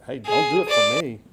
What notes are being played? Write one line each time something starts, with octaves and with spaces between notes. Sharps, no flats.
G#4
D5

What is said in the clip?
Hey, don't do it for me.